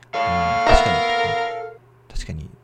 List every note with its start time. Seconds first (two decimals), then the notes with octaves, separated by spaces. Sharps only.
0.14 A4 C#5 F5
0.67 B3 A#4 E5 A#5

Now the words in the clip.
うん、確かにとかね、確かに、